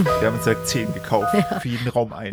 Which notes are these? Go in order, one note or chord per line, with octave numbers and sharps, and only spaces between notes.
G2 E3 B4 D#5
E3
F5 D#6 F#6